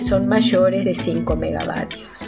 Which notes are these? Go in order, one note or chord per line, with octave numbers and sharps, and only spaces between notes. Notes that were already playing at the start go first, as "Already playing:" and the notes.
Already playing: B3
B2
A#3
B2
B2
A#3
B2